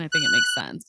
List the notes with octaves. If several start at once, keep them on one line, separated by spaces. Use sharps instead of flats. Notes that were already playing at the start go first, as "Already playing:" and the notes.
F#6